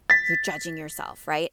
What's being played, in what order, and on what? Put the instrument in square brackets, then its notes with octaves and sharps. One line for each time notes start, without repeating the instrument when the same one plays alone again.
[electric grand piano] A6 B6